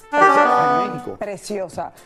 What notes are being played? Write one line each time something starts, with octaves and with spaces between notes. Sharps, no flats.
D4
G4
C#4
D4
B3